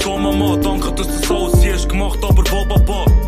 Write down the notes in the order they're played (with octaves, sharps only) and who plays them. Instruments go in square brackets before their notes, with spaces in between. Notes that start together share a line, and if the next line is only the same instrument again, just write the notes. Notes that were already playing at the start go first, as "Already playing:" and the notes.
Already playing: [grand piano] D2
[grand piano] D2 [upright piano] D4
[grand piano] D3
C4
C4
D3
[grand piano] G3 [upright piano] F4